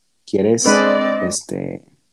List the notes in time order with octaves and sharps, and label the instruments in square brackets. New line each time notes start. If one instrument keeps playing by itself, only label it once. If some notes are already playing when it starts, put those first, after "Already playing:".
[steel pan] G#3 D4 B4 [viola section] C4 D5 [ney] D#5